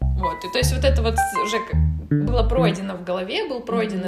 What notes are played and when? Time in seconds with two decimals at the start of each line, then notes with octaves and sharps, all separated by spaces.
0.02 C2
0.23 B5
0.62 D2
1.18 G5
1.35 C6
1.73 D#2
2.11 D3
2.26 G#1
2.58 E3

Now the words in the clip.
Вот, и то есть вот это вот уже было пройдено в голове, был пройден mm-hmm.